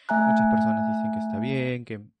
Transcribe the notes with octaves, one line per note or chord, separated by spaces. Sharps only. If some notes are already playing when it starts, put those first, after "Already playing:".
A3 E5 G#5 A#5 F#6